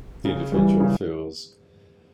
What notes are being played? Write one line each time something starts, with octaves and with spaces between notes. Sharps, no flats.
C#3
E3 G3
C#3